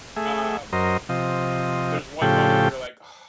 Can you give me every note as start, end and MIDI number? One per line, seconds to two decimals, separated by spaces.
0.16 0.57 57
0.16 0.57 68
0.16 0.57 76
0.73 0.97 42
0.73 0.97 70
0.73 0.97 72
0.73 0.97 75
1.09 1.98 48
1.09 1.98 53
1.09 1.98 75
2.21 2.69 45
2.21 2.69 49
2.21 2.69 53
2.21 2.69 67
2.21 2.69 69
2.21 2.69 79